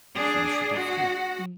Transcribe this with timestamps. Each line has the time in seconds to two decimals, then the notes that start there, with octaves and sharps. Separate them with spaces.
0.15 D4 G#4
0.74 F#4